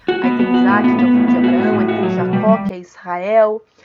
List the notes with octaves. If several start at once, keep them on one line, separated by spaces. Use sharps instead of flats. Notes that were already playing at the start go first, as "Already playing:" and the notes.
F#4
B3
B3
F#4
A2
B3
B3
A2
B3
F#4
A2
A2
F#4
F#3
B2
G3
G3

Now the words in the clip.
aí tem Isaac, que é o filho de Abraão, aí tem Jacó, que é Israel,